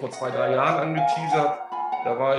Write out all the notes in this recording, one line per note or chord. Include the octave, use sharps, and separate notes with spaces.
D#5 F#5
F4 D#5
C#5 F5
F4 B4 D#5
C#5 F5
B4 D#5 F#5
F5 G#5
B4 A#5
G#5
F#5 A#5
F4
F4 G#5 B5
F#5 A#5
B4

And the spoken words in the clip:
vor zwei, drei Jahren angeteasert. Da war